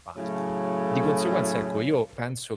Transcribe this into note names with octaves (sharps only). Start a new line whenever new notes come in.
A2 C#3 F#3 A3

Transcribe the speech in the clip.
parti. Di conseguenza, ecco, io penso